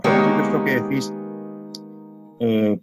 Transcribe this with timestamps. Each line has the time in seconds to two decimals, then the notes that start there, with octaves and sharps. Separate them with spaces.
0.04 D#3 G#3 A#3 B3 G4 C#5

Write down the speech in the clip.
propósito de esto que decís eh,